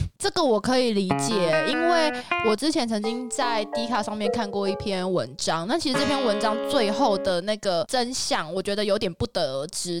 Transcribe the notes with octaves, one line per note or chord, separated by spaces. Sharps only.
C#3
F3
D#4
B3
F4
A4 G5 B5
D4 G#4 F5 G#5 C#6
D5 F5 A5 B5
A#4 B4 F5
G#4 C#5 G#5
G#3 C#4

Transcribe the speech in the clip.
这个我可以理解，因为我之前曾经在 D 卡上面看过一篇文章。那其实这篇文章最后的那个真相，我觉得有点不得而知。